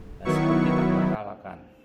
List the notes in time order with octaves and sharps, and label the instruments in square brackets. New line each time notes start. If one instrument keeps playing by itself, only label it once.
[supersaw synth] D#3 F#3 B3 E4 C#6